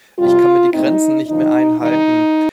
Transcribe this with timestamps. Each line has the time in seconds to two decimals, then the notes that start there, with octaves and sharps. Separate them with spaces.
0.19 F2 C3 G3 F4
0.73 A#2 A3 C4 D#4
1.27 D#2 D3 F3 D#4
1.80 C3 D#3 G3 D#4